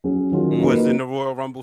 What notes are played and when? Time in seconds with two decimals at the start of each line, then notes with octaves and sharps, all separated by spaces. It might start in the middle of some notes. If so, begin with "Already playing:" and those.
0.04 F#3 C#4 G#4
0.32 D#3 F#3 C#4 F4
0.60 A#3 D#4 F#4 B4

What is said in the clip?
was in the Royal Rumble.